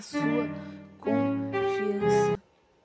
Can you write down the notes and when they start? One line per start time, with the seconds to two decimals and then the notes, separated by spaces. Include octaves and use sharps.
0.12 F#2 D#3 G3 D4
1.05 A2 F#3 C#4
1.53 G4
1.99 E2 C3 E3 G3 G#4